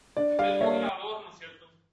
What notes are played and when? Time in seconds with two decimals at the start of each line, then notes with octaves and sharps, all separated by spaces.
0.17 D4 D5
0.39 G3 D5 F5
0.61 A#3 C#5 E5